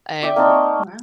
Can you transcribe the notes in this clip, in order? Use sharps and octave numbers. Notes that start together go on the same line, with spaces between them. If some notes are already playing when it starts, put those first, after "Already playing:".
D5 E5 G5
A#3 C4 D#4 A5
C#5